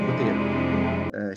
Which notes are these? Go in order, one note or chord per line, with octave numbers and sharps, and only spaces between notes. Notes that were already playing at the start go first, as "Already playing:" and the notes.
Already playing: F2 C3 G#3 D4
E4
D4
D4
D4
C4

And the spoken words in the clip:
roteiro. Uh,